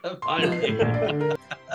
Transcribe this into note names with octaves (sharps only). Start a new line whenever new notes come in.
C6
F3
C7
A2
A#1
D5
D3
A#4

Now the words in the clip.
Finally.